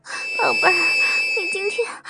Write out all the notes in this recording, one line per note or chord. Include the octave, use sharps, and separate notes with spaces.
D7 E7